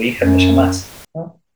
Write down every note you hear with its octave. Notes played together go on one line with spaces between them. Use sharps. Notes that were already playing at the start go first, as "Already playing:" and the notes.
F#2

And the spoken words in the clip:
hija y me llamás.